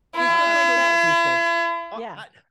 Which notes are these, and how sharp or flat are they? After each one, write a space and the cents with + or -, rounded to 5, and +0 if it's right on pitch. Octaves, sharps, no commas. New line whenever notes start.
E4 +40